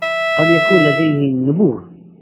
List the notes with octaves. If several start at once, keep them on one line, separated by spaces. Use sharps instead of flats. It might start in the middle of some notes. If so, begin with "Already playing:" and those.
E5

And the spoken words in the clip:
قد يكون لديه نبوغ